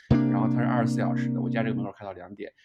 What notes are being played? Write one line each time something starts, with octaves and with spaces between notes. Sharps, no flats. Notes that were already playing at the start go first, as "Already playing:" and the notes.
C3 A#3 B3 D4